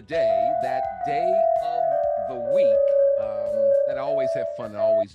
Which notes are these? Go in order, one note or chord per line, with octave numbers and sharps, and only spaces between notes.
E5
F5
F#5
G5
F#5
F5
E5
E5
F5
F#5
F5
E5
D#5
D5
D#5
D5
C#5
D5
D#5
D5
C#5
D5
D#5
D5
C#5
D5
D#5
E5
D5
D#5
E5